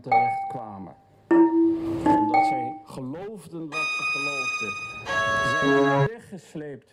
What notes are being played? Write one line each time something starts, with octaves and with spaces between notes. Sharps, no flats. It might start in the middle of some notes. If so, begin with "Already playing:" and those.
G5
E4
D#4
G5
D#6
C#5 E5
C#3